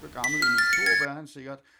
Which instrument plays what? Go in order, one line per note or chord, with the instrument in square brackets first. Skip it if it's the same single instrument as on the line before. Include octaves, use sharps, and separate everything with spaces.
[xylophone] B6
F6
A6
C#7
G#6